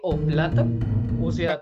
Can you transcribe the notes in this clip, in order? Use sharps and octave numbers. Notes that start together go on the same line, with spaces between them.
D3 D#3
E4
A#2
G#1
G1 D#2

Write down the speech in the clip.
o plata? O sea,